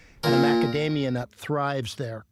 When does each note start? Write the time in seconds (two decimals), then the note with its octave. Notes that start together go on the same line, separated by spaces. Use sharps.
0.23 A#2 A#4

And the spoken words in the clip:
And a macadamia nut thrives there.